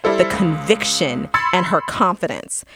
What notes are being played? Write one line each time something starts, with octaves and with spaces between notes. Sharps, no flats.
G3 E4 A4 C5
C#2
B5 C6 E6 G#6 A6 C#7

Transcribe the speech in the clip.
the conviction and her confidence.